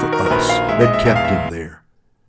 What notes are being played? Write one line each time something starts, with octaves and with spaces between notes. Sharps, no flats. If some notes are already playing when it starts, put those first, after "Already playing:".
Already playing: D#3 F#4
A#4
A#4
A#1 B4
F5
G#3 E5
D#5
E5
E2 E5
F5
E5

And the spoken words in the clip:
for us that kept him there.